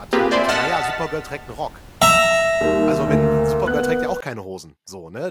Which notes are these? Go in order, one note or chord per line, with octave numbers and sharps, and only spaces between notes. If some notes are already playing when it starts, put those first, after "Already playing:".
A#3 C4 F4 G4 G#4 B4
C5 D5 E5 G#5 C6
D#5 F#5 A5 F6 A6 B6
E5 A#5
D#2 D#3 G3
D2 A#3
B3 F#6